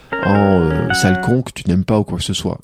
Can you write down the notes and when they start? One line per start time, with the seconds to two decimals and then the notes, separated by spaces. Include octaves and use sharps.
0.12 C#4 A#4
0.23 C5
0.32 F#3 A#4
0.51 F#3
0.70 C#4
0.90 F#3 F#5
1.09 F#3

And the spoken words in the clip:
en euh, sale con que tu n'aimes pas ou quoi que ce soit.